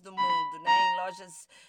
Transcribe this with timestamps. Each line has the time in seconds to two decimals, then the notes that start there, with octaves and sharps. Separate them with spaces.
0.18 B5
0.67 A#5